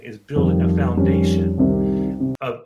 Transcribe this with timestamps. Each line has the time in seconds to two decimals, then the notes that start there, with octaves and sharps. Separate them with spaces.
0.36 F2 D#3 G3
0.97 F2 D#3 G3 C#4
1.58 C2 C3 D#3 G3
2.20 C3